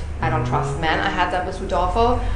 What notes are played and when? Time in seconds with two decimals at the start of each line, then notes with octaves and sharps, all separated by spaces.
0.20 B2
0.52 C#3
0.84 D#3